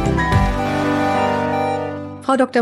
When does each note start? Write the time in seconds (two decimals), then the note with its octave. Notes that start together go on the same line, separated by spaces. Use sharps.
0.17 F#5 B5 G#6 A#6
0.65 D2 D#5
1.15 B3 A#4